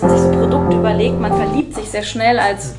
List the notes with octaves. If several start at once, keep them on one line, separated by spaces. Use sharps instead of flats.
F1 F2 F3
F1 F2 F3
D#2 D#3 G4